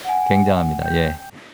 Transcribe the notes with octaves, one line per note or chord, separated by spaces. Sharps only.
F#5 G#5
G5 G6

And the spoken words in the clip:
굉장합니다. 예.